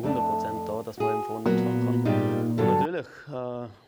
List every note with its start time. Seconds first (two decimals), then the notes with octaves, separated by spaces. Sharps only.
0.03 F2 A3 D4
0.97 F#4 G#4
1.46 A#2 F#3 B3 A#4
2.05 G#2 G3 D#4 F4 G4
2.58 G2 D3 F#3 A4